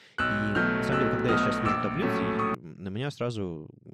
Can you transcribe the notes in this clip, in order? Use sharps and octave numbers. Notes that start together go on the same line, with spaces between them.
B1 E6 F#6
B2 F#3 A3 F6 G6
B1 E6 F#6
B2 F#3 A3 D#6 F6
A#1 D6 E6
A2 F#3 A3 C#4
C#6 D#6